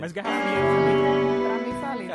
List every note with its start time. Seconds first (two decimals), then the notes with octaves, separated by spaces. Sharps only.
0.25 G2 A#3 C#4
0.55 F#1 B3 E4
1.30 B4
1.71 D#3